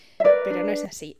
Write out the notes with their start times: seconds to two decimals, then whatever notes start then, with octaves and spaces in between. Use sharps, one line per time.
0.20 E5
0.24 A#4 B4 D5
0.50 D4